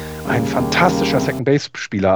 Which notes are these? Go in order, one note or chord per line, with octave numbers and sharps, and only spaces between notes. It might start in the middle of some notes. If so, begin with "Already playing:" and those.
Already playing: D#2
C#3 G3 A#3
D#2
C#3 G3 A#3
C3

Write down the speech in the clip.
Ein fantastischer Second Base Spieler.